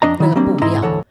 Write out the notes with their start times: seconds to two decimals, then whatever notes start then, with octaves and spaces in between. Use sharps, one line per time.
0.02 F2 D4 D#5 A#5
0.20 D#3 E4
0.35 F#3 G3 A#3 C4 D4
0.61 G#2 E4 D#5 A#5 C6
0.82 D2 E3 A4 C#5 F#5